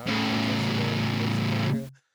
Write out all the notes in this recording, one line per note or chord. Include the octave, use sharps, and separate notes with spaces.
A2 C#3